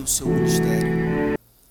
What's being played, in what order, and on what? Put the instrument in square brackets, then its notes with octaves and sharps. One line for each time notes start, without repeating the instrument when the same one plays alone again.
[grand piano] C3 F#3 A3 [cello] E3
[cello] D3